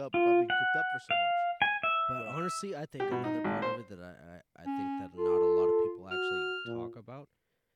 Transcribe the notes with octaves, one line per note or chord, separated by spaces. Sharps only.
F4
F#5
F5
G#5
E5
G4
B2
D#4
G#1
C5
C#4
F4 A4
F#4 F6
A#2